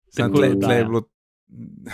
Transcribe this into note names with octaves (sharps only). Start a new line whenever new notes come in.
G2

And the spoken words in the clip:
tako tle, tle je bilo.